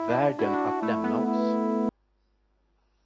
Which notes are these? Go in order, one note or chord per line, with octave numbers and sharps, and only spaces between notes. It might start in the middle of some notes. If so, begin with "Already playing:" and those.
Already playing: E4
D4
E4 F#4
D4
A3 E4
B3
E4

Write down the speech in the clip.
världen att lämna oss.